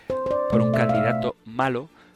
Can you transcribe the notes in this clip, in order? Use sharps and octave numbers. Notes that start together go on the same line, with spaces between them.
C5
C5
D5
B2 A3 D5
E5
F5
E5